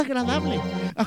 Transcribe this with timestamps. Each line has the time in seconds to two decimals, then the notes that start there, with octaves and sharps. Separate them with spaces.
0.18 F2 F#3 A#4 G5 C6